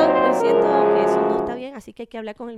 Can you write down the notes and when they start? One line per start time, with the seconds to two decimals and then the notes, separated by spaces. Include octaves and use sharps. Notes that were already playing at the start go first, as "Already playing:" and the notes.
Already playing: A#2 F#3 C4 D#4
0.10 C5
0.40 F#2 C#3 F3 G#3 A#4
0.70 G#4
1.00 F#4